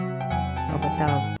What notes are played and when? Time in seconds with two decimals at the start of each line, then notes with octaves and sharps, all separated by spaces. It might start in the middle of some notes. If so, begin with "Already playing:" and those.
Already playing: C3 F#3 E5 F#5
0.21 G5
0.30 E2 F#5 G#5
0.56 G5 A5
0.69 D#3
0.82 G5 A5
0.98 A5
1.07 G#2 F#5 G#5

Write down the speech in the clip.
I'm gonna tell him.